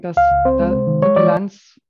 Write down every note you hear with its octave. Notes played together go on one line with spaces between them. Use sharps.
C#2 F5
C#2
C4 C5
G#3
C3
D#3
G#3 C#5
E3 D5